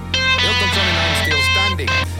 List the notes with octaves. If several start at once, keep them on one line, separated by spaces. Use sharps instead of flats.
C5
B3
G3 A3
C5
B1 C5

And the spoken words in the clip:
Elton Johnin I'm Still Standing.